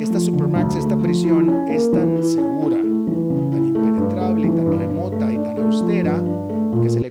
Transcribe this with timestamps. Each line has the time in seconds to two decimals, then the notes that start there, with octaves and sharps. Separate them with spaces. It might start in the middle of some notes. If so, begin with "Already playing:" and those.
Already playing: A3
0.10 F3
0.33 D3
0.56 D2
0.79 A3
1.01 F3
1.24 E4
1.48 C#4
1.69 A#3
1.93 E3
2.16 E4
2.38 C#4
2.61 E4
2.83 A3
3.07 E3
3.30 C#3
3.52 E4
3.75 A3
3.97 G2
4.21 A3
4.44 E3
4.66 G2
4.90 G2
5.12 A3
5.35 D4
5.57 A3
5.81 F3
6.03 G2
6.26 D4
6.49 A3
6.72 A#2